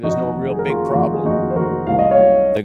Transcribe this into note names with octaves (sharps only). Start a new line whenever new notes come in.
F1 D#4 F#4
D#3
G#4
A#4
D#3 F4 G#4
F#4
F2 F4
G#4
F2 D#4 F#4
C5
F1 F#4 A#4
C2 F5
D#5
C#5 F5
F#3